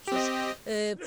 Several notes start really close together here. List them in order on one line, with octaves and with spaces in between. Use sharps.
G4 C4 D#5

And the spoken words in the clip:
pessoas uh,